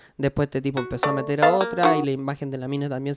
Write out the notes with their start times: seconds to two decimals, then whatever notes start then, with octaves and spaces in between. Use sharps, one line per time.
0.77 F#4
1.03 A3 D5
1.42 B3 A4 F5
1.61 A#3
1.83 D#3 F#4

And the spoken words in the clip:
Después este tipo empezó a meter a otra y la imagen de la mina también